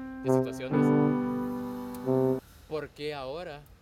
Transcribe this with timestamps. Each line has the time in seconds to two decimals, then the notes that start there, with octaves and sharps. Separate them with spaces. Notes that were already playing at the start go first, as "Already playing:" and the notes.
Already playing: C4
0.26 C3
0.70 B2 D3 G3 B3
2.06 C3